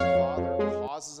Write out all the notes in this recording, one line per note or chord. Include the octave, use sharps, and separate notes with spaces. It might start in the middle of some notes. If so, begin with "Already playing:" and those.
Already playing: F2 C#5 F5
F2
F2
G#3